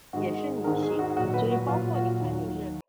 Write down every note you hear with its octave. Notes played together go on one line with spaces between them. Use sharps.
G#2 D#3 G#3 F#4
G#2 D#3 G#3 A#4
G#4
F#4
A#2 F#3 F#4
B4
F#4
A#2 F#3 F4
F#4
D#2 D#3 F#3